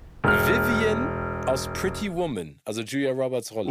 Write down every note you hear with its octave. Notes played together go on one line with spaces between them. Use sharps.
E1 F6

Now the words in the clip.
Vivian aus Pretty Woman, also Julia Roberts Rolle.